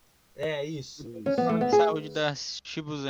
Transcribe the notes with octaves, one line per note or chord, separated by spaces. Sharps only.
C#4
B3
A3
B3
G#4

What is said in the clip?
É isso, isso. Plano de saúde da Shibuzen.